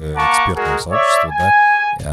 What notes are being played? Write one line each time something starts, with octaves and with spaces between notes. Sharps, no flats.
A#3 F#5 A5 A#5 C#6 D6
G#3 F#4 G#4 A#4
C#5 D5 E5
G#5